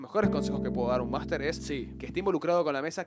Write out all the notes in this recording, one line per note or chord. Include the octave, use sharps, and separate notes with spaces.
C2 G3 A3